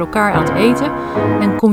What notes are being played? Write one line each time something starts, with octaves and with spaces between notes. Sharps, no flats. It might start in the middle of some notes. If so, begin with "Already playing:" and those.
Already playing: D#2
C#2 C#3 B3
G#2 G#3 B3 D#4